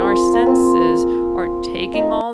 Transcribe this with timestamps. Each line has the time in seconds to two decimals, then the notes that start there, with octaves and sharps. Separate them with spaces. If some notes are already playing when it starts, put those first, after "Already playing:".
Already playing: C4 F4 G#4 A#4
0.33 A#3
0.46 C4
1.94 D#4